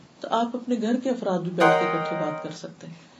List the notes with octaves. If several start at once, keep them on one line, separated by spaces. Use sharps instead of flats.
A#4 C#5 D#5 F#5 G5 C6